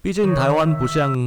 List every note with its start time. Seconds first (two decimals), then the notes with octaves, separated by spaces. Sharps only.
0.23 D#3 C#5
0.65 E5